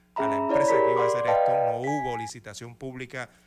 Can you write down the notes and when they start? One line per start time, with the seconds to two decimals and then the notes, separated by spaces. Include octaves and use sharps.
0.16 C#4 G#4 E5 A#5 B5
0.49 E4 C#5 D5 A#5 B5
0.68 G4 G#4 A#4 B5 B6
0.96 D5 F#5 C6 D6
1.27 B4 D5 D#5 F5 G5 A5
1.84 G#5 B6